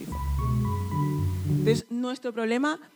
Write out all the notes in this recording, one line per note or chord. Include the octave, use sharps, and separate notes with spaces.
C#2 B5
B2 G#3 C#6
F#2 B5
D3 F#3 B5
F#2
D3 F#3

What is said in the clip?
hizo? Entonces, nuestro problema